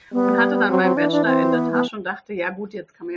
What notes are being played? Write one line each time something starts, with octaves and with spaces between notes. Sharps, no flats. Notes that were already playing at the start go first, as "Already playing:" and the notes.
G3 B3
F#3 C4
C4
E3 D4
D4
C4
B3
B3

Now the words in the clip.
Und hatte dann meinen Bachelor in der Tasche und dachte, ja gut, jetzt kann man